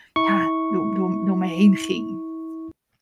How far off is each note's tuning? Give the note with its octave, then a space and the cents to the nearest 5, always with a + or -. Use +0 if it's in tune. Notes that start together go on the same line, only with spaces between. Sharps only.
E4 -35 C#6 +0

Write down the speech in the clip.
ja, door, door, door me heen ging.